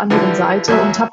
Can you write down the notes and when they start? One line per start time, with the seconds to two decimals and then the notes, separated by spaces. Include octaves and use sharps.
0.10 D3 E3 F3 G3
0.68 D#2 F#3 E5